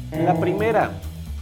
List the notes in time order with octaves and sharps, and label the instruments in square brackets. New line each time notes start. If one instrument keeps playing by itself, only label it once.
[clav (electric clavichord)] D#3 E3